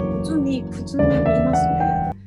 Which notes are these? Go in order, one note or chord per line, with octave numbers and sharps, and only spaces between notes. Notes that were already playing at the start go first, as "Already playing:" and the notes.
Already playing: F#1 E2 D3 F#3 A#3 C#5
E1 D2 C#3 D5
E5
F#5
G5